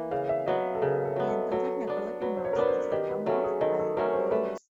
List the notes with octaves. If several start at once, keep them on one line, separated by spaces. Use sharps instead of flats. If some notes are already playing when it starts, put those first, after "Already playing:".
Already playing: E3 A#3
C#3 F5
E5
F#3 B3 D#5
A4
C#3 A#4
A4
F#3 B3
A4
F#3 A4
B3 D4
F#3 B4
C5
C#5
A#4
B3 D4 B4
C5
D#3 G4
B4
F#3 A3 C#4 A4
G#4
D#3 A4
A4
F#3 A3 C#4 A#4
C5
A3 B4